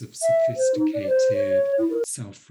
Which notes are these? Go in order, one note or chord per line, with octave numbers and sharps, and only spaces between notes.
E5
C5
D#4
D5
C5
C#5
C#5
E4
A#4